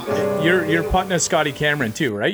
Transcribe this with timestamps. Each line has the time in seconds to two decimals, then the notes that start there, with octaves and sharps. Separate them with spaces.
0.06 G2 C3 G#3 C#5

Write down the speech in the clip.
Honest- it- you're, you're putting a Scotty Cameron too, right?